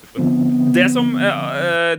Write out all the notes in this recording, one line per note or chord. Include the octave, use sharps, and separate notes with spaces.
D3 F3 B3 C4